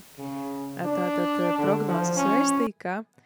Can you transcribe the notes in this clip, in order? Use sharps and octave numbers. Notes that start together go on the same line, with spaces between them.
C#3
D4
D3
F3
C#4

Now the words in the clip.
Tātad eh, prognozes vēstīja, ka